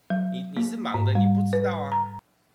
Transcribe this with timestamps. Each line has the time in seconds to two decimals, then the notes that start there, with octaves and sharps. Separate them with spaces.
0.10 F#3
0.57 A#3
0.94 G#2
1.15 G3
1.53 B4
1.92 A#5